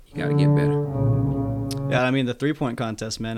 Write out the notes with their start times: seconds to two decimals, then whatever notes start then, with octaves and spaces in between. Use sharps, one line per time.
0.15 D3
0.90 B1 A#2 C#3
1.27 C#3
1.64 C#3